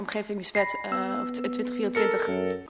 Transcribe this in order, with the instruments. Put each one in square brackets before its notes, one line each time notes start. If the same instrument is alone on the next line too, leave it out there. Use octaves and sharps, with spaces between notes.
[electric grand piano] B5 A#6 C7
[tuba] B3 [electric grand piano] E6
[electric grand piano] A4 A#4 C#7
[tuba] F#2